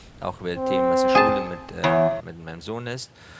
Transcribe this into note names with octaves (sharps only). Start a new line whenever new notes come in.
C4
G#4 A5
E2 C#5